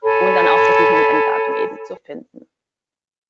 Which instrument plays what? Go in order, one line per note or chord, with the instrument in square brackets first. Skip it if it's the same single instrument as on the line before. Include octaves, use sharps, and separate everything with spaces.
[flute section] A4 C#5 G#5 B5